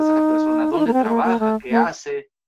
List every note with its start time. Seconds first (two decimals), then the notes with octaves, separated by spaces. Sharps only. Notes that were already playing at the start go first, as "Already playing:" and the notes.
Already playing: D#4
0.73 F4
0.79 D#4
0.87 A#3
0.93 C4
1.04 A3
1.09 A#3
1.24 A#3
1.40 A3
1.70 A#3